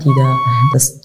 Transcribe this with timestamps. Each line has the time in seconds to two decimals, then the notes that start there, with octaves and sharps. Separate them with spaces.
0.08 C#6
0.17 B5
0.24 C#6